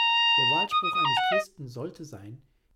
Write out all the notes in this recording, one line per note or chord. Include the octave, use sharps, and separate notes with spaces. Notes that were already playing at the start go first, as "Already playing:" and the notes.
Already playing: A#5
D#6
D#6
D#6
A#5
F#5
D#5